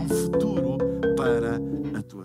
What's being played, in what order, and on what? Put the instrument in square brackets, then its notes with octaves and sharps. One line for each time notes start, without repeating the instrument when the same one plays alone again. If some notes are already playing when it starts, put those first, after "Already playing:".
Already playing: [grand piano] C#2
[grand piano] F3 [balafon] A4
[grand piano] C#2 [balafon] B4
[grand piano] C#2 [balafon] C5
[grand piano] C#2 [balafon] B4
[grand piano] C#2 [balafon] A#4
[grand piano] C#2 [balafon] A#4
[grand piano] C#2
D3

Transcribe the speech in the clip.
um futuro para a tua